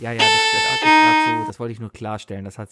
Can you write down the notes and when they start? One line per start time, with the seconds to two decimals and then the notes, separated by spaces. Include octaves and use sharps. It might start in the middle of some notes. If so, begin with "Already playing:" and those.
0.19 A4
0.84 D#4